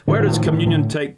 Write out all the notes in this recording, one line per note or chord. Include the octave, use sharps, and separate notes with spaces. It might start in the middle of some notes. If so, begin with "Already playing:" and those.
A2 D3 E3
D#3 F3
A2
D#3 F3
A2 D#3
A2 D3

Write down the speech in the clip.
Where does communion take